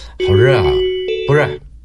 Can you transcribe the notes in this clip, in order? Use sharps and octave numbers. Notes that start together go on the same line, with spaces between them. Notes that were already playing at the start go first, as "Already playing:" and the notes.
F#4
F#4
A4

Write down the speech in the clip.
好热啊，不是，